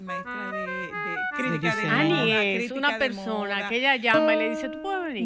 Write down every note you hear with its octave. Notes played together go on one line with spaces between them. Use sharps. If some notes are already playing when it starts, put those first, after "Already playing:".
C#5
B3
D#5
C5
G#4
F#5
D4
A4
A4
D4
D#4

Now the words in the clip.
maestra de, de crítica de, moda. Ani es una persona que ella llama y le dice, ¿tú puedes venir?